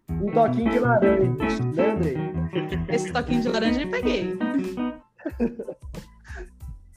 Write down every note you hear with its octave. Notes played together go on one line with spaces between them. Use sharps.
E2
A3
D#3
B2
A3 C#4 E4 A4
B2
A3 C#4 E4 A4
B2
A3 C#4 E4 A4
B2
A3 C#4 E4 A4
E2
D#3 F#3
E2
D#3 F#3
E2
D#3 F#3
E2
D#3 F#3
F#3
B3 D#4
F#3
B3 D#4
F#3
B3 D#4
F#3
B3 D#4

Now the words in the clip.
Um toquinho de laranja, né, Andrei? Esse toquinho de laranja eu peguei.